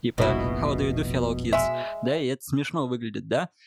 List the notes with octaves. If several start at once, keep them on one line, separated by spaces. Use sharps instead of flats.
F1 A#1 B2 E4
G#3 E5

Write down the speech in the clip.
типа How do you do, fellow kids? Да, и это смешно выглядит, да.